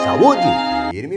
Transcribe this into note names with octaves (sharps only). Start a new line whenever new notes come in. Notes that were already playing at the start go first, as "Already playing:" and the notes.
Already playing: C4 F4 G#4 D#5
C4 D#4 G#4 F5